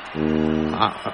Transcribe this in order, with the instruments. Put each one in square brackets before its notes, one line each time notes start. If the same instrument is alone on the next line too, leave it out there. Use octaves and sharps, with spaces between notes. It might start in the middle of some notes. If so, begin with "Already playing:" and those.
[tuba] D#2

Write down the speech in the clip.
Ah,